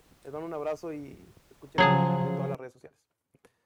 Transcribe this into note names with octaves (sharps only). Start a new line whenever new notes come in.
C#3 F3 F#3 G#4 A5